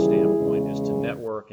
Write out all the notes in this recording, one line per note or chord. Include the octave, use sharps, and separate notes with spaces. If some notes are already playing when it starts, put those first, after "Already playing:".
Already playing: D#2 C#3 E3 G3 E4 G#4
E2 C#3 G#3